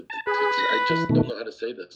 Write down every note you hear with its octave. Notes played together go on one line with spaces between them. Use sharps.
A5
G#4 B4
A#6
E3
B2 D#3 A3